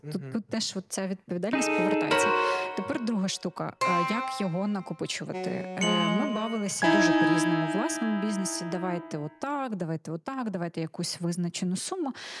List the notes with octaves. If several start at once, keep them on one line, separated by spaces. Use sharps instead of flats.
D#4 G#4 A4
F#4 A#4 C5 C#5 B5
C4
F#3
G#3 C#7 F#7
D#4 E4 G#5 G#6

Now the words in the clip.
Тут тут теж от ця відповідальність повертається. Тепер друга штука: е, як його накопичувати? Е, ми бавилися дуже по-різному власному бізнесі. Давайте отак, давайте отак, давайте якусь визначену суму.